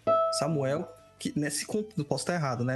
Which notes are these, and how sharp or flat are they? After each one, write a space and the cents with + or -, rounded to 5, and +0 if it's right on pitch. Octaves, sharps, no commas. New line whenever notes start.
E5 -10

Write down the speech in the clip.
Samuel que nesse contexto, posso estar errado, né?